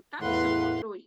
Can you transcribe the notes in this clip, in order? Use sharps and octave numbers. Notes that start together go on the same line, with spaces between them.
E2 A2 B4 F5 F#5 C6